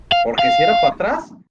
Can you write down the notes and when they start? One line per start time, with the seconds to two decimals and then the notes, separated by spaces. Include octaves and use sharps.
0.12 F5
0.39 F5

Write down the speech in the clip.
porque si era para atrás,